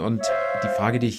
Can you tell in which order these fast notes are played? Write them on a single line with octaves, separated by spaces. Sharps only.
C#5 E5 F5 C5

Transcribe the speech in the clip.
Und die Frage, die ich